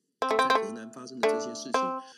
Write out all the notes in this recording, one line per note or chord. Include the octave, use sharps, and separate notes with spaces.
C4
A3
C4
C4
A3
A3 D4
C4